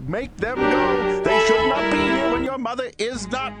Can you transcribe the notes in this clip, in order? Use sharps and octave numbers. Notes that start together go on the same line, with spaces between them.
F#3 D4 G4 A#4
A4 E5 G#5 B5
G3 E4 A#4 E5